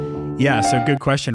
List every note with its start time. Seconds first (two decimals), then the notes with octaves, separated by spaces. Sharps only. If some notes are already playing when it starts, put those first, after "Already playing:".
Already playing: D2 C#3 A3 A4
0.15 D2
0.39 D3
0.53 G5
0.64 C#4 F5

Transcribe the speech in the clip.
Yeah, so good question.